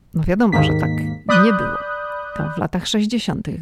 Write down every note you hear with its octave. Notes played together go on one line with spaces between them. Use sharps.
D#2 G#2 D#3 A#3 B6
D5 B5 D#6 F#6 G6